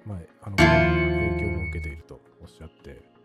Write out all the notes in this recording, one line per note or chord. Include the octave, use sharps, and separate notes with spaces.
D#2 F3 E4 F4 C#7